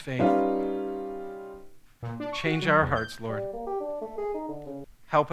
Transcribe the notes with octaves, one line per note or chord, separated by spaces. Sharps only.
G3 C#4 D#4 F4 B4
A#2
D4
C#6
F#4
F#3
E2
G6
G3
A#3
G4
D4
A3
G#4
D#4
D3
C#3